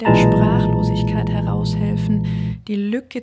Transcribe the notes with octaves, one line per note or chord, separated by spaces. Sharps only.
B1 A#2 E3 G#3 A5 A#5